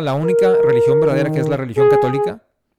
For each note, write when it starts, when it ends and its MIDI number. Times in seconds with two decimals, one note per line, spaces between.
0.24 1.08 70
1.10 1.52 51
1.78 2.26 68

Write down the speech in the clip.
la única religión verdadera que es la religión católica,